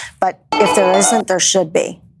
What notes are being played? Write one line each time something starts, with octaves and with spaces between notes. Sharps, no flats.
A4
B4
F5
F#5